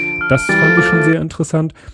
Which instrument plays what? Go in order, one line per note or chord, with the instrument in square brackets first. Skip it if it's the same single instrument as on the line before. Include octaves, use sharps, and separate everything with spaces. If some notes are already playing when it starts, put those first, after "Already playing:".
Already playing: [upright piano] D3 F3 [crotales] D7
[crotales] F6
[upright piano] E3 G3 [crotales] A6
[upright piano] F3 A3
[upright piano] F3 A3 [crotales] D6
[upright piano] F3 A3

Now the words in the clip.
Das fand ich schon sehr interessant.